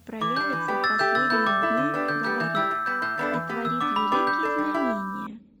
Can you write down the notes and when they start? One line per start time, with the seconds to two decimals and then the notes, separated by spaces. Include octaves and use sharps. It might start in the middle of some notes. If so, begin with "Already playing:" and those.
0.21 E3 D6
0.37 G3 D4 G6
0.53 E3
0.68 G3 B3 G4
0.84 B2 E6 A6
0.99 A3 G4 G6
1.15 D3 E6 A6
1.30 B3 E4 A4 G6
1.46 G3 D6
1.62 E4 A4
1.77 D3
1.94 B3 D4 G4
2.08 D3 G6
2.24 G3 B3 G4 G6
2.40 E3 G6
2.55 G3 E4 G4 E6
2.71 A2
2.86 G3 B3 G6
3.02 A2 G6
3.18 G3 B3 D4 A4
3.33 E3
3.49 B3 G4
3.65 E3 E6
3.81 B3 D4 D6
3.96 G3 B5
4.12 B3 D4 G4 D6
4.27 G3 G6
4.43 D4 A4
4.58 G3
4.74 E4 G4